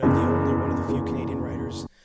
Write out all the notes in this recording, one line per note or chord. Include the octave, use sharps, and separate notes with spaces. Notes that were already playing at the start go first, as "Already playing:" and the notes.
F#1 E2 C#3
F#1 E2 C#3